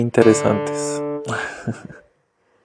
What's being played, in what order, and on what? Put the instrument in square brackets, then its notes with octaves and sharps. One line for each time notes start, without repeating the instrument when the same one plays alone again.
[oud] D3